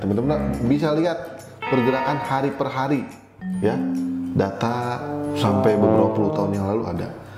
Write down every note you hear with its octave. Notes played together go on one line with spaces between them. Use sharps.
C#2
B3 A4 A#5
F#3
C4
D3
C3
A2
D#3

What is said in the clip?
Teman-teman bisa lihat pergerakan hari per hari ya. Data sampai beberapa puluh tahun yang lalu ada.